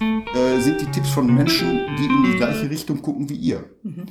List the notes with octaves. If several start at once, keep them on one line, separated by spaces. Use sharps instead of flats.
A3
A#4
G4
C#3
C3
E4
G4
D3
C4
F#3
A3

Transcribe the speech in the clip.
äh, sind die Tipps von Menschen, die in die gleiche Richtung gucken wie ihr.